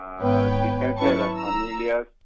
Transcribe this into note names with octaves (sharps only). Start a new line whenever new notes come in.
G#1 G#2 B3 B4 C#5 G5
F#3 C#4 E4 B4 A5 C#6
A#5 E6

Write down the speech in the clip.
exigencia de las familias